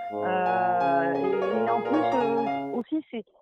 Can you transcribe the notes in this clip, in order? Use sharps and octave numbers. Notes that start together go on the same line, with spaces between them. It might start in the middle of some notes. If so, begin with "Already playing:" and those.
Already playing: F5
G#2
A#2 G#5
C#3 G#5
G#5
G#4
A#4
C#5
A#2 A#4
G#4
A#2 A#4
C#5
F5
A#5
C#3 G#5
G#5
F5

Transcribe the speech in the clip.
Euh, et, et, en plus euh, aussi c'est